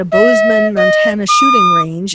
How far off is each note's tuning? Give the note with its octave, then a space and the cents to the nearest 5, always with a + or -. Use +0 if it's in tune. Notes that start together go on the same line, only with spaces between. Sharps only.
E5 -40
D#5 -10
D#6 -45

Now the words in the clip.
a Bozeman, Montana shooting range